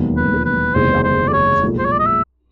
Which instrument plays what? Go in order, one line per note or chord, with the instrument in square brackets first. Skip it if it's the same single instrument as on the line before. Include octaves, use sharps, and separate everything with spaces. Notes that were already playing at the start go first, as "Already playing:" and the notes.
Already playing: [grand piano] E1 D#2 D#3 F#3 B3
[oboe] B4
B4
[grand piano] F#1 E2 C3 D#3 G#3 [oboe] C5
[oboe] C5
D5
C#5
[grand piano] B1 A#2 F3 G#3
[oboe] C5
C#5
D5
D#5
E5